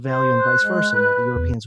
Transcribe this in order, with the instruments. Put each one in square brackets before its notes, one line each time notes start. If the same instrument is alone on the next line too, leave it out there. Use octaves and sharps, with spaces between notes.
[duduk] C5
[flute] F#6
[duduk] G#3
B4
[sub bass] E2